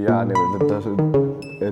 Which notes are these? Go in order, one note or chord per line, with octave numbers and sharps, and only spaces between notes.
A#2
B5
D3
D#3
C#3
E7